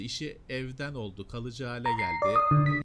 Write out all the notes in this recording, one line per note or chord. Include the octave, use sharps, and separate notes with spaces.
A#5
C7
D5
D#6
D3
B6